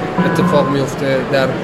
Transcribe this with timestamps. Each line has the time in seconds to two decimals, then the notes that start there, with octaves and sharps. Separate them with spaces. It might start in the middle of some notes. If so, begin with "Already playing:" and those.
Already playing: F#4
0.18 E3 F#3
0.40 F#3 C5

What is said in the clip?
اتفاق میفته در